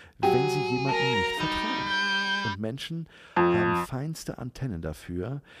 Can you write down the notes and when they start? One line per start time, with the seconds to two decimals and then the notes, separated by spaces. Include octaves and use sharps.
0.23 F#3 G4 G#4 G5
0.89 A#4 A5 A#5
1.40 G3 D#4
1.88 G6
3.36 F2